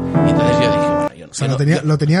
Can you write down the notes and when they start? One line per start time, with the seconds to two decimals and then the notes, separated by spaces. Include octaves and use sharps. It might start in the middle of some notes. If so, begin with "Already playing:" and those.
Already playing: F1
0.14 E2 D3 E4
0.36 D4